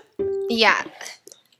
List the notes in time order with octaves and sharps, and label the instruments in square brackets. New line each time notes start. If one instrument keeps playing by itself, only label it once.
[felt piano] G4